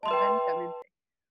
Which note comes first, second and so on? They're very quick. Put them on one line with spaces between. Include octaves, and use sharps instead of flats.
A5 C6 E5 B4 G5